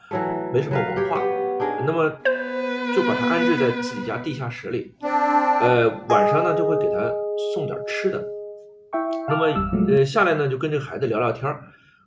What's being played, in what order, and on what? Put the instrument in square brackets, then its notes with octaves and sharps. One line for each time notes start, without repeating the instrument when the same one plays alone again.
[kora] E3 F#3 A3
F#3 B4 F5
G4 C#5
B3 G4
D4 D#4 G#4 A#4
[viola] B3 B4 [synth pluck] C5
[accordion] C4 D4
[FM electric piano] G#4 D#5
E4 E5 G5 C#6
F5 A5 D6 F6
G1 E2 G3 E6
A#2 F3 F#3 G#3 A3